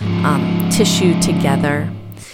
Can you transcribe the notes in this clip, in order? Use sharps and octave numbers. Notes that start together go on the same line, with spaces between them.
G#2 F3